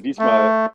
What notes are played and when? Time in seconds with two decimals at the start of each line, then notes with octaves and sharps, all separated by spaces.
0.19 A3